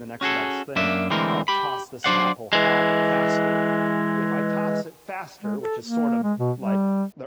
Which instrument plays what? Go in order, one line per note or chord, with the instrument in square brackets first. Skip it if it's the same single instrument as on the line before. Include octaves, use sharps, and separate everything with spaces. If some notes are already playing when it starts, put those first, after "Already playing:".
[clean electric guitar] C#4 F#4 G#4 A4
F#2 A#3 D4 E5
D3 E3 G#3 A3 C4 A#4
G4 B5
F#3 D4 C5 D5 F5 F#5
[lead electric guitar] E3 G#3
[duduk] G#3
A4
A#3
G#3
B2
G3